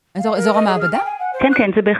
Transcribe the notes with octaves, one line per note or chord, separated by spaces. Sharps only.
F5
A#4
D#5
G#4
F6
G5
G#5
F#5
C5
F#6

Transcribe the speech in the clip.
אזור, אזור המעבדה? כן, כן, זה,